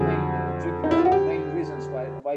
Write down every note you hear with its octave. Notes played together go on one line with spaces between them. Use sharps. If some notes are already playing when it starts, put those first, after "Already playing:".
Already playing: F2 D3 F#3 G#4
D#4
E4
F4
F#4
G4